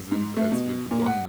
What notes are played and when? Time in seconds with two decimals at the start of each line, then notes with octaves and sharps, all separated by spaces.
0.11 G#2
0.37 A3
0.52 B2
0.91 A#2
1.06 F#5